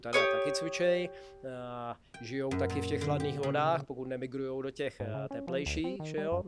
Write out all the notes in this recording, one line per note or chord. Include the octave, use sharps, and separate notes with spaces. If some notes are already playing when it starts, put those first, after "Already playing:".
G4 B4 C#5 D#6
G5
F#2
A#2
D3
G4
C#3
G#2
C#3
C#4
F3
D2
C4
D#3
G3
F#2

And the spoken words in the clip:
tady a taky cvičej, eh, žijou taky v těch chladných vodách, pokud nemigrují do těch eh, teplejších, že jo,